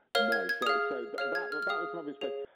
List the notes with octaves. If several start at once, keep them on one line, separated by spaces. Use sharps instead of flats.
A#4 C#5 F5 F6
G#6
G#6
D#6
G#4 F5 F6
G#4 C#5 F5 F6
G#6
F6
F6
G#4 F5 D#6
G#4 C#5 F5